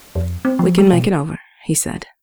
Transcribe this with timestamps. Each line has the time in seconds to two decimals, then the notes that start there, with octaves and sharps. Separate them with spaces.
0.15 F2
0.45 C4
0.59 F3
0.78 G#3
0.93 B2